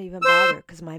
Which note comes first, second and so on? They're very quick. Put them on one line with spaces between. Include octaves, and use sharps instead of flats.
E6 C5 C6